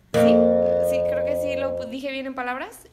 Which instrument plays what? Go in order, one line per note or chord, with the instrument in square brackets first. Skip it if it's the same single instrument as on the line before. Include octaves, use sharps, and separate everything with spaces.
[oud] F2 A#3